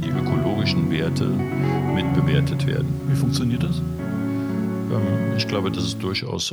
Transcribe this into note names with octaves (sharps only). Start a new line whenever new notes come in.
F#2 C#3 F#3 B3 E4
F#4
E4
F#2 C#3 F#3 B3
F#2 C#3 F#3 B3
F#4
F#2 C#3 F#3 B3 E4
G#4
F#4
D4
E2 C#3 F#3 C#4
E2 C#3 F#3
E2 C#3 F#3
E2 C#3 F#3
A2 F#3 A3 C#4
A2 F#3 A3
A2 F#3 A3 C#4
A2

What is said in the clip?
die ökologischen Werte mitbewertet werden. Wie funktioniert das? Ähm, ich glaube, dass es durchaus